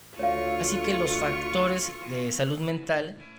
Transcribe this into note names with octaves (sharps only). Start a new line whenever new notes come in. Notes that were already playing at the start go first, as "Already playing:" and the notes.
D2 F4 C#5 F5 C#6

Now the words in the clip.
Así que los factores de salud mental